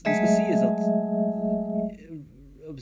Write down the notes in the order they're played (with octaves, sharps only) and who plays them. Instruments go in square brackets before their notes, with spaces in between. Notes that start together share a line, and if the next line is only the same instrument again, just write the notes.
[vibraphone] F#3 G#3 A3 G#4 D#5 E5